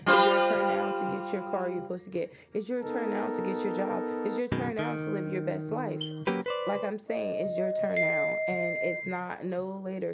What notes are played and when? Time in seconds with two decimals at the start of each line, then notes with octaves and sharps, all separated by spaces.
0.06 G3 F4 C5
2.82 B3 D#4 A4 A#4
4.52 F#2 B2 D#3 G#3
4.79 D#3
6.27 F#3 A#3 C#4 G4 B4
6.46 B4 C5 D5
7.09 D#5
7.97 C7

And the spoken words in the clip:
It's your turn now to get your car you're supposed to get. It's your turn now to get your job. It's your turn now to live your best life like I'm saying, it's your turn now, and it's not no later.